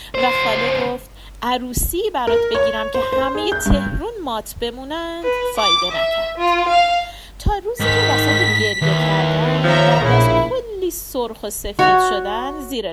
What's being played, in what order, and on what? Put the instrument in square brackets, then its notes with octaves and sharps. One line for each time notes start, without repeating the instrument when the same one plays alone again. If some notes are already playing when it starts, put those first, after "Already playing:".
[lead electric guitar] C#2 C5
[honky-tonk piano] A#4
C#5
C5
C5
G#4
G6
G2
[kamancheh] B4
D6
E5
F4
F5
[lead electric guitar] G#2 [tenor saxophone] D#3 [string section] B6
[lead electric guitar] D#2 [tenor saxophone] E3
[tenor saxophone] F3 [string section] C#5 E5 A#5
[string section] A#1 E4 [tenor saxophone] C#3
[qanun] F#4 C#5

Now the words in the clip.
و خاله گفت عروسی برات بگیرم که همه تهرون مات بمونند. فایده نکرد. تا روزی که وسط گریه کردن بعد از کلی سرخ و سفید شدن زیر